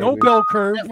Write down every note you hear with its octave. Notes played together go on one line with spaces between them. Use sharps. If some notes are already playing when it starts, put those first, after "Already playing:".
D#6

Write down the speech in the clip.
No dude. bell curve.